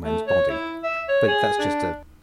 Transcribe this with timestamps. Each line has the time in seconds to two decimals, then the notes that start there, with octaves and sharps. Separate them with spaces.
0.02 A3
0.28 C#5
0.49 E4
0.83 E5
1.09 C#5
1.28 G#4
1.59 D4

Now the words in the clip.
man's body. But that's just a